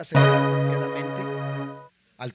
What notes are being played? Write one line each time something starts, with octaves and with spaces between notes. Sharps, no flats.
C#3 B4 D#5